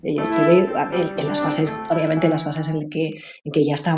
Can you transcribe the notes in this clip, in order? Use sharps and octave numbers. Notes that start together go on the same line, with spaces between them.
A3 E4
A4
C4
G3
C3 D4
C4
A3
E4
E3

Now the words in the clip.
Ella te ve en las fases, obviamente en las fases en que, que ya está